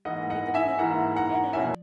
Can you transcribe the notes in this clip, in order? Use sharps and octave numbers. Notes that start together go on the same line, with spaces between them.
G#2 E3 A#3 E4 D#5 F#5
D#5 F#5
E5 G#5
G#2 E3 A#3 E4 F#5 A#5
F#5 A#5
B2 A#3 C#4 E4 E5 G#5